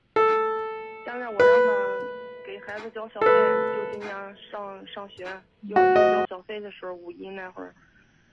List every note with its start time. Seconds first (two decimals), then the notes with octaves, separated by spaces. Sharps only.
0.16 A4
1.40 B4
3.21 A4
3.26 B4
5.76 F#4
5.96 D#5